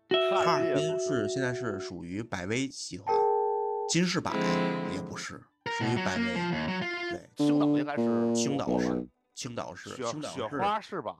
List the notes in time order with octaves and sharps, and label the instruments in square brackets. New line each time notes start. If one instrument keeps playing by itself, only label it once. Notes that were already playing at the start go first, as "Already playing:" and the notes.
[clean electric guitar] F#4 E5
[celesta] G#4 A#4 G5 A5
[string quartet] D3 F3 G#3 C4 E4
[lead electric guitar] A#4
B2
F#3
A#3
F3
D#2
F#3
F4
[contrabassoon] D3
A#2
B1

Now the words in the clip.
哈哈尔滨是，现在是属于百威集团，金士百也不是，属于百威。对，青岛应该是青岛国货吧是，青岛是，雪雪青岛是花是吧？